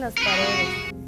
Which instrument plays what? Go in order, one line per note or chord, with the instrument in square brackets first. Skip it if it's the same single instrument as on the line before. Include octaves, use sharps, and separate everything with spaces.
[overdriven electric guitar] A#4
B4
G#4
F#4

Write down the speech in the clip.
las paredes,